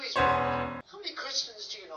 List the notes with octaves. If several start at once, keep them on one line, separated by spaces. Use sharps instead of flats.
E1 B3 C#4 C5 C#5